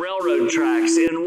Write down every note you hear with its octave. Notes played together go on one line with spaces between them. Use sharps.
F4
E4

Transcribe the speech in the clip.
railroad tracks. In